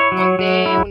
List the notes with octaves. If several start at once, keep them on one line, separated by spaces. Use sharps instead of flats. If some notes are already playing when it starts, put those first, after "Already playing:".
Already playing: E4 C#5
F#3
F#3
E4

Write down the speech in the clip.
monté un